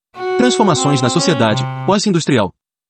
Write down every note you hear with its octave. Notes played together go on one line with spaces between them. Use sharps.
F#4
C4
C#4
C3